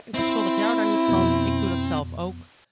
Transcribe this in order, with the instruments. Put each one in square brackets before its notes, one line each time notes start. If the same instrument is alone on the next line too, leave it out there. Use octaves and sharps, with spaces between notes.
[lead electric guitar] C4 [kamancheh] E4
[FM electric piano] F2 B2